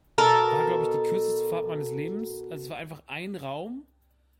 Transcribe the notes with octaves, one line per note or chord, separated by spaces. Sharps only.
B2 A4 A#4